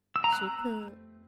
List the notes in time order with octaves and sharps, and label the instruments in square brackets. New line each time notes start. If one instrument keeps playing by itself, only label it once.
[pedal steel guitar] E6
A#5
F#6